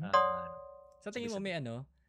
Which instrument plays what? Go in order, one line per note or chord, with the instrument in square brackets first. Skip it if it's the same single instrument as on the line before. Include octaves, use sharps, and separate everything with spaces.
[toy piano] C#5 D5 F#5 C6 D#6